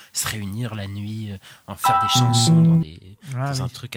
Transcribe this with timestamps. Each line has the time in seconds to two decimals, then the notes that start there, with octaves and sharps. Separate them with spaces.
1.84 G5 B5 E6
2.15 B2
2.28 A#2
2.47 E3